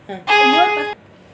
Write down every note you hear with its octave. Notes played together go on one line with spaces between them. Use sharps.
G#4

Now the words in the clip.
Hah? gue pas